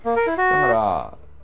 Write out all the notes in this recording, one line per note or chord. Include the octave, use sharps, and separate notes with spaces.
A#3
A#4
E4
F#4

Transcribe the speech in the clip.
だから